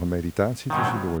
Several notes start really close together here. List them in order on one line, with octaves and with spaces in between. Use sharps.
D#3 G#2 B2 F#3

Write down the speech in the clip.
een meditatie tussendoor